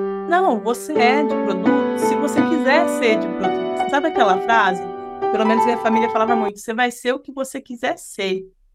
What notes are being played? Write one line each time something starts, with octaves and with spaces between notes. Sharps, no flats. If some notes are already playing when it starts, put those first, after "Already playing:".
Already playing: G3 G4
A3 A4
C#4 C#5
B3 B4
A3 A4
B3 B4
D4 D5
E4 E5
F#4 F#5
F#4 F#5
G4 G5
G4 G5
G4 G5
B5
A4 A5
A4 A5
G4 G5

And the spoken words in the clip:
Não, você é de produtos se você quiser ser de produtos. Sabe aquela frase? Pelo menos minha família falava muito: você vai ser o que você quiser ser.